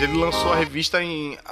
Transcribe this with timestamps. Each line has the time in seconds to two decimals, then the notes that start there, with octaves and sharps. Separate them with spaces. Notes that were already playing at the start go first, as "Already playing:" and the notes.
Already playing: G#4
0.31 G#3 C4 D#4 G4 A#4